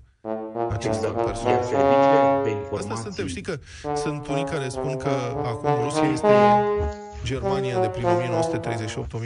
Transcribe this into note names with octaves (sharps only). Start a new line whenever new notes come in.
A2
A#2
A2
A#2
B2
C#3
D3
C#3
C3
C#3
D3
D3
D#3
G#3
G3
F#3
F3
E3
A#2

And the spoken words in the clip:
brăznicia exact. persoane. Iar serviciile de informații... Asta suntem. Știi că sunt unii care spun că acum Rusia este Germania de prin